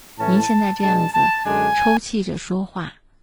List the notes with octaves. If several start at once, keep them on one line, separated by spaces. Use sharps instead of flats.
A2 E3 A3 C#4 A5
B2 G#3 D4 A5
A5
F#2 D3 G#3 D4 G#5